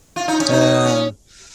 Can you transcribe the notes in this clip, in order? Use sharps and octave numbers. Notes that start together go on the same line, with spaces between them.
F4
D#4
C#4
D#4
C#4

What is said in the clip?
Eh,